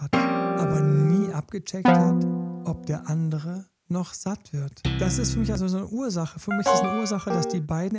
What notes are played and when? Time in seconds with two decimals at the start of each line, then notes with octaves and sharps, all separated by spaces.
0.13 F3 G3 A#3 C4 C#4
1.85 F3 B3
4.85 C2 C3 E3
6.51 F5
6.66 A#3 C#4 C#5 F#5 C6
6.84 D6
7.30 A#3 G4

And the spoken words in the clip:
hat aber nie abgecheckt hat, ob der andere noch satt wird. Das ist für mich also so eine Ursache. Für mich ist es eine Ursache, dass die beiden